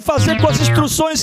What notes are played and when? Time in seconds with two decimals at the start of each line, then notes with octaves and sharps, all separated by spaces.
0.18 G#2
0.28 A3
0.39 G#2
0.49 C#3
0.60 A#2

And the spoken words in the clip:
fazer com as instruções